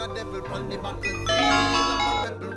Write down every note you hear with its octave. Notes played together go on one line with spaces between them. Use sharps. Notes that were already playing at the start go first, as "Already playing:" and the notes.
B6 D#7
E5 E6
C#4 G#5
C6 C#6 F6 G#6
B5 C#6 E6
G#5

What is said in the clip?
a devil. On the battlefield I'm a rebel.